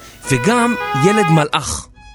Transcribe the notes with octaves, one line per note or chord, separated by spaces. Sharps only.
B4
G#4